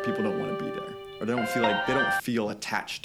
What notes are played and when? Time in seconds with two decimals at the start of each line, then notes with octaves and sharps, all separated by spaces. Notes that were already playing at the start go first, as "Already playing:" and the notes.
Already playing: G4 D5
1.38 C5 F5
1.64 A#5
1.69 G5
1.83 D5
1.99 G5